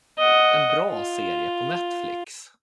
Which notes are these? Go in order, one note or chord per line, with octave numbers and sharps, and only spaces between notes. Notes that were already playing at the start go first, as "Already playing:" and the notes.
D#5 F#5
F4